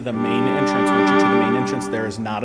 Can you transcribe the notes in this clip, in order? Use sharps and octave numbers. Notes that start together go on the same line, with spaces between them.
G3 D4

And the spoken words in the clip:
the main entrance, once you're to the main entrance, there is not